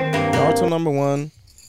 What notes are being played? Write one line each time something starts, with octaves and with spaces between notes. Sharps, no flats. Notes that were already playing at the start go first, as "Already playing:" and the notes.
Already playing: D#3 C4
G2 A#3
A#3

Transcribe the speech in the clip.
Naruto number one.